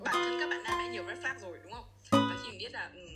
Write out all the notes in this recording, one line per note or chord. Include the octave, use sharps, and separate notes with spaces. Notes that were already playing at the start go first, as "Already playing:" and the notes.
F4 B4 D#6
F4 C6
A2 C#4 B4 B5 D#6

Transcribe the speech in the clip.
bản thân các bạn nam đã nhiều red flag rồi đúng không và khi mình biết là ừ,